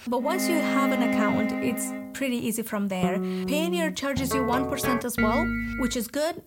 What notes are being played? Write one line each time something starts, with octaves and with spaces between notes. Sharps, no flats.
G#3 C4
F#3
E2 D3 F3
A3
B2
F1 A3 C#4 G4
G#1 A#3 F6 B6 C#7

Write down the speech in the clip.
But once you have an account, it's pretty easy from there. Payoneer charges you 1% as well, which is good.